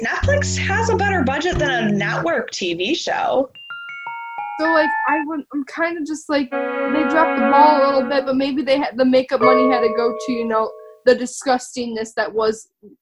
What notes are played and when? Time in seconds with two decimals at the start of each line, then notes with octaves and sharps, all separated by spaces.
0.23 F#2
1.52 D#3 F4
3.55 F7
3.70 F6
3.89 C#7
4.07 A#5
4.38 G#5
4.65 A6
4.81 A5
5.08 E7
6.52 B3 C#4
9.41 A4 B4 D#5 C#6 C#7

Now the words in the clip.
Netflix has a better budget than a network TV show. So like, I would, I'm kind of just like they dropped the ball a little bit, but maybe they had the makeup money had to go to you know the disgustingness that was